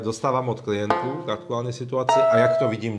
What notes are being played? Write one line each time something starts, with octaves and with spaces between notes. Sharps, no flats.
F3
E5 A#5